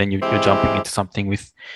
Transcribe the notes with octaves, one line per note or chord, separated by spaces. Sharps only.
E3 G#3 C4 E4 G4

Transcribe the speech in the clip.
then you, you're jumping into something with,